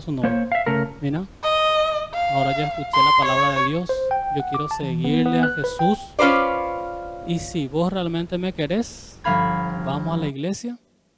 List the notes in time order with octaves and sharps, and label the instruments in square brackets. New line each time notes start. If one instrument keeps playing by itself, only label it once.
[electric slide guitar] A#3 C5 C#5
E5 F5
C#3 A3 A#4
[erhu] D#5
F5
C6
C#5
[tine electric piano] C5
G5
F#5
D6
A5
E3
B3
B3
F#6
B4
G5
[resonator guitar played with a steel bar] C#4 F4 B4 C5 D5
[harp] G1 F3 F5 B5 G#6